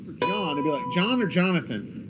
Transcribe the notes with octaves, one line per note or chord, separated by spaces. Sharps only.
B4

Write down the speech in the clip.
John," it'd be like John or Jonathan.